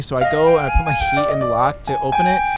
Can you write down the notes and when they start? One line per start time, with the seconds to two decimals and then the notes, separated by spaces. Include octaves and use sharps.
0.21 D#5 F5
0.46 G5
0.69 G#5
0.85 G#5
1.01 G5
1.17 D5
1.29 D#5
1.41 D5
1.87 G#5
2.11 G5 G#5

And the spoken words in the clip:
So I go and I put my key in the lock to open it,